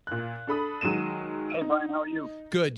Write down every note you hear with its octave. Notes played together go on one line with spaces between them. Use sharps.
A#2 F#6
D4 A4 B5 D#6
D#3 F#3 G#3 D#7 E7
D#4